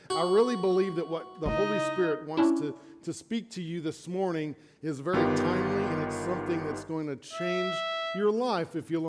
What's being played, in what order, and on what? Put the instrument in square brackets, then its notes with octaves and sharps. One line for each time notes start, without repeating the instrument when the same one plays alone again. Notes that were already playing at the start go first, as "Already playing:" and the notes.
[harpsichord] F#4
[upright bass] C#3 E4 [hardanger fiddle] D#4 D#5
[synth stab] C#4 D4 E4
[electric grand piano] G1 D#3 B3 F4 G4
[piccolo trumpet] E5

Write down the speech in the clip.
I really believe that what the Holy Spirit wants to, to speak to you this morning is very timely and it's something that's going to change your life if you'll